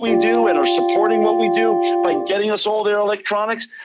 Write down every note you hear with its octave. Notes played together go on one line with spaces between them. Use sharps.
F4 G4 D5